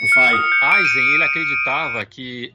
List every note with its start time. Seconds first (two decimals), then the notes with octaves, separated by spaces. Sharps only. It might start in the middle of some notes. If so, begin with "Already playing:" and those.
Already playing: C#7
0.12 F6
0.33 D#6
0.52 G6
0.72 D#6 D7
0.85 D#7
0.91 G6